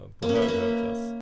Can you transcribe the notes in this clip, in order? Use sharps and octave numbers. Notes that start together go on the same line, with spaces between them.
A#3
C#4
B4
E5
A#3